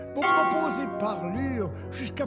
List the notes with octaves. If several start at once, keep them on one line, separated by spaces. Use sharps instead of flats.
F4 G4 C#6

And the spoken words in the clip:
vos propos et parlures, jusqu'à